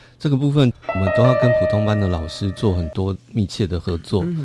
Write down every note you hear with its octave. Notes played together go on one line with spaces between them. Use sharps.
E5
D#5
D5
D#5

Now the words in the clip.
这个部分我们都要跟普通班的老师做很多密切的合作，